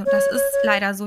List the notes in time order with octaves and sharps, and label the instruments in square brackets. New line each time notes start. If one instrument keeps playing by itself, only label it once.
[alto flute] C#5
C#5
C#5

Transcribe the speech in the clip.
Und das ist leider so.